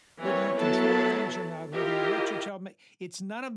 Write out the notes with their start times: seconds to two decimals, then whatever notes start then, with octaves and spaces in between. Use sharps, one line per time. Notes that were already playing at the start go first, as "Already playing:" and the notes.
0.21 E3 G3 A#3 C4 C#5
0.55 F#3 B3 E4 A4 A5
1.72 E4 F4 G4 A#4 D#5